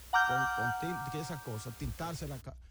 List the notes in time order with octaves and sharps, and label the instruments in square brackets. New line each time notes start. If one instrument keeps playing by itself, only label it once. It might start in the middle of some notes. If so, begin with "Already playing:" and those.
[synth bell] F#5 A#5 D6 F6 G6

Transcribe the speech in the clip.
con, con tint- que esas cosas, tintarse la